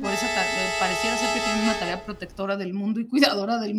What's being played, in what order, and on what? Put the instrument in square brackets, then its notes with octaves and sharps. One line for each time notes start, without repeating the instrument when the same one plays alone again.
[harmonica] G#4 A4 E5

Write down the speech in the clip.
por esa eh, pareciera ser que tienen una tarea protectora del mundo y cuidadora del